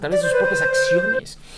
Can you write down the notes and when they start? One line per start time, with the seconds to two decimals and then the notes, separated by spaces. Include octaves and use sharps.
0.12 D5
0.22 C5
0.33 B4
0.43 C5